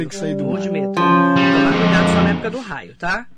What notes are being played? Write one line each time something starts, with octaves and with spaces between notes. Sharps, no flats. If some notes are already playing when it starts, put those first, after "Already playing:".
G3
C#3 F3
G3
F2 D3 G#3